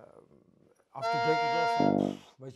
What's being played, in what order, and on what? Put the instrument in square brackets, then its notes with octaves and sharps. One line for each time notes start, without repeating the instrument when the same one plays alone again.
[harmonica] A#4 F5
[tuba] G1